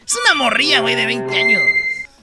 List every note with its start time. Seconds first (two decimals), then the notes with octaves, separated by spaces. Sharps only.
0.12 D6
0.59 C3
1.28 C7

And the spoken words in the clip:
Es una morría, güey, de 20 años.